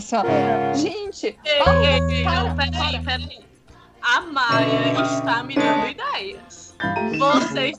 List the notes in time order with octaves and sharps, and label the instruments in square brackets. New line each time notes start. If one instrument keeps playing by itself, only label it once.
[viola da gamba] G#2 C#3 [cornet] F4 [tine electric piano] A#4 [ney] F#5
[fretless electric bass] E2 [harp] C#5
[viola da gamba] B2 D3 [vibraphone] C#4 E5
[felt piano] G5 D#6 F6
[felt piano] D3 C#4 D4 [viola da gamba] G#3 B3 [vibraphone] D#5 A5
[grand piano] G2 E3 F5 B5 G6 A6
A3 F4 G4 A#5 D#7
D#3 E7
B5 F6 C7
C#3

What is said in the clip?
senhora. Gente, Paulo, ei, ei, para, não, peraí, peraí. A Maia está me dando ideias. Vocês